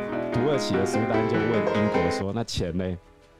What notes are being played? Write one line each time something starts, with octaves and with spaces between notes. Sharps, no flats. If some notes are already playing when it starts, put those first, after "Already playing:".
Already playing: B2 G#3
D#4
B2 D4 E4
G#3 D#4 F4
G#3
B2 F4 G4
C4
E4 G4 A4
E3
G4 A4
G#3
A#4 C5
G#3
A#4
C4 A4 B4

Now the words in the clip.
土耳其的苏丹就问英国说：“那钱呢？